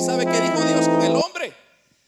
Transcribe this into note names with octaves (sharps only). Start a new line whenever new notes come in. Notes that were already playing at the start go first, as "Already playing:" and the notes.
Already playing: F3 G#3 C4
E4
E3 A3 C4 D#4